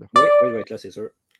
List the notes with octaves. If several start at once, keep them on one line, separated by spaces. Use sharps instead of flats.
D5